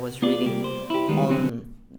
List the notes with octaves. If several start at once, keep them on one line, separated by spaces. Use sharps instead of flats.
B3 F4 G#4 D5
C2 A#3 G4
C5
E4 G4
D#3 G3 G#3 B3
D3 F#3 C4 C#4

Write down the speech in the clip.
was really on